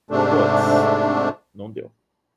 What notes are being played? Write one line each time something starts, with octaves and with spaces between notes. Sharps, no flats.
G#2 C3 A3 D4